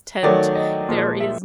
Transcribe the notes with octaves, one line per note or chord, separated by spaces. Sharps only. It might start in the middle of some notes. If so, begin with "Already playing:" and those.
D#3 F#3 A3 D5
D#5
A#2 F3 G#3
E5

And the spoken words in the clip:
tent. There is